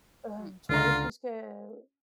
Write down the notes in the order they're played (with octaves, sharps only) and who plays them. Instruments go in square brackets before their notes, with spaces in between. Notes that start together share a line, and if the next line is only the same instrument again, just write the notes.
[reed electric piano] C#2 D3 A#5 [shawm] F4